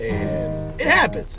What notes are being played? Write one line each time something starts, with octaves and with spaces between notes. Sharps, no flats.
G#2 D#3 G3
G#2 G3 G#4